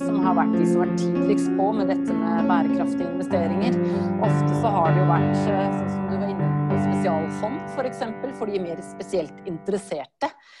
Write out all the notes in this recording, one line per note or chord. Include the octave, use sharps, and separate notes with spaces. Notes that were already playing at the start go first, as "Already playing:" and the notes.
Already playing: F3 C#4
A3
F3
F3
C#4
F#4
C#4
A3
C#4
C#4
C#4
G2
F3
G2
D3
G2
D3
G2
G2
G2
G2
D3
G2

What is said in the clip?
som har vært de som har vært tidligst på med dette med bærekraftige investeringer. Ofte så har det jo vært eh, sånn som du var inne på spesialfond f.eks. For, eksempel, for de mer spesielt interesserte.